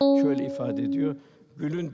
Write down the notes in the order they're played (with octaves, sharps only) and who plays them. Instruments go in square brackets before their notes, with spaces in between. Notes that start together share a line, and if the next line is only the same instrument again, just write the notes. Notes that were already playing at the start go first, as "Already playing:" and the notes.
[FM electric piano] C#4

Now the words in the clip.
şöyle ifade ediyor. Gülün